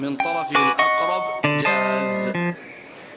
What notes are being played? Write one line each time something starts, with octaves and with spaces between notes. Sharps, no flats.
G5
F#4 B4 G#5 D6
D#5 F#5 C#6
D3 D5
G3 C5 D#5 A5
F3